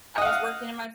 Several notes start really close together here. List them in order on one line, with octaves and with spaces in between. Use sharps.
D#5 F#5 F5